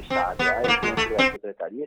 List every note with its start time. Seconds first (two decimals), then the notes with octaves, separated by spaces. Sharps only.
0.10 C4
0.39 B3
0.64 B3
0.68 A#3
0.83 G#3
0.97 A3
1.18 C4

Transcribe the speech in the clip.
Estado, a exemplo da Secretaria